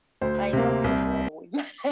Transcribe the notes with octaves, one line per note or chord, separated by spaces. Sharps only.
D2 C5
C3 A#3
C2